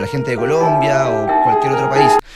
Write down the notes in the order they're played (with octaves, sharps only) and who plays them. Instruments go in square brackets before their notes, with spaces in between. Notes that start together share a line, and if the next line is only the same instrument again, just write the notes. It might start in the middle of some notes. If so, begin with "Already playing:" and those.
Already playing: [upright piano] A#4
A#4
G4
[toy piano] D#4 A#4 C#5 G#5 [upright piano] E4
[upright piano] E4
G4
[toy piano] D#4 A#4 E5 G5
[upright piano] G#4
A#4
[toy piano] D#4 A#4 E5 G5 [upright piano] G#4